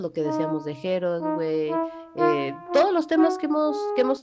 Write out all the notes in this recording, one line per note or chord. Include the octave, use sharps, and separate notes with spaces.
D#4
D#4
E4
F4
F4
F#4
G#4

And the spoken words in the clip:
lo que decíamos de Heroes, güey, eh, todos los temas que hemos, que hemos